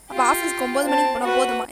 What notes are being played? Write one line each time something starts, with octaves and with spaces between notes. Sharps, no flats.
F4 G4
C4 A5
F#4 B4